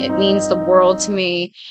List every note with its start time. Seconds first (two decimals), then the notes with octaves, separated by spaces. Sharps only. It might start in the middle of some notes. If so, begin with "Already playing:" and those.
Already playing: G2 F3 C4
0.09 D#4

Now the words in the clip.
It means the world to me